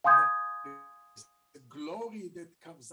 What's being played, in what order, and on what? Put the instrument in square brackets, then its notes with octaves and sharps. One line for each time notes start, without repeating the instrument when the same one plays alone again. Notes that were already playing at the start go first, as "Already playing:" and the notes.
[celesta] F5 G#5 C6 D#6 G6 G#6